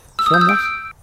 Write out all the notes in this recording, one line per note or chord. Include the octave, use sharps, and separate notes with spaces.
E6
D#6
G6
E6
D7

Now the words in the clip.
somos